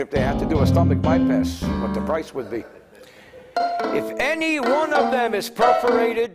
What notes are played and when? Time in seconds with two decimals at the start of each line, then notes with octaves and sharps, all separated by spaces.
0.16 E1 A1
0.55 F#2 C3 F3 G3
1.03 E2 C4
1.62 D2 G3
3.56 F5
3.79 A3 E4
4.63 E4 F#4
4.95 A#3 G5
5.61 D#5 E5 F#5
5.87 B3 E4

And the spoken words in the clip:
if they had to do a stomach bypass, what the price would be. If any one of them is perforated,